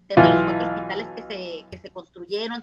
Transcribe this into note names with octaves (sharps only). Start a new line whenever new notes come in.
B1 E3 F4